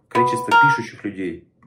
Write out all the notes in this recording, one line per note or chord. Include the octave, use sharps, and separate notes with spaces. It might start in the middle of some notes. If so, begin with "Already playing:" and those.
B3
A#4